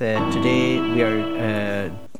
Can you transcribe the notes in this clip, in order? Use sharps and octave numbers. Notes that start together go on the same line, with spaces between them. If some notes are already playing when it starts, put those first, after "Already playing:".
G#1 E4 A5 C#6